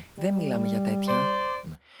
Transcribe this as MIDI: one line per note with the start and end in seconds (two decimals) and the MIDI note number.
0.17 1.49 55
1.07 1.57 72
1.07 1.57 74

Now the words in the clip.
Δεν μιλάμε για τέτοια. Ναι.